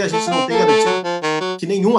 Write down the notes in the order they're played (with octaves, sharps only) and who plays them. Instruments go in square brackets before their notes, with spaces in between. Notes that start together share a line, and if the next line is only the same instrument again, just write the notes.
[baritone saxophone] A3 [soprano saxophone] A4
[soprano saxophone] F4
[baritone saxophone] C4
[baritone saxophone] A#3 [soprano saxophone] A4
[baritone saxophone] A3
F#3
F3
D#3
F#3